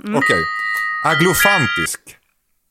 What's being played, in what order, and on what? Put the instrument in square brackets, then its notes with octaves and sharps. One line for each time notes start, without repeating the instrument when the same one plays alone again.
[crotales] D#6 A#6 B6
F6 B6 G7
F6 G#6 B6 D7 F7 G7